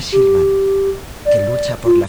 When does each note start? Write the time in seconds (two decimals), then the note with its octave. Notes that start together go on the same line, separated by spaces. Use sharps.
0.12 G4
1.25 D5
1.85 F4